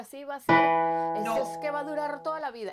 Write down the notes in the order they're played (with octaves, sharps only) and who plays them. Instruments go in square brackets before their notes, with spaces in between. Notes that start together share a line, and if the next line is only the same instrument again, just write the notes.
[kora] E3 B4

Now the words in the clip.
así, va a ser, eso No. es que va a durar toda la vida.